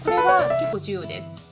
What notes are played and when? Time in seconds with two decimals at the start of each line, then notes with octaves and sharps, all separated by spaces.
0.07 A4
0.17 B4
0.29 C#5
0.39 D5
0.50 E5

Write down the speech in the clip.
これが結構重要です、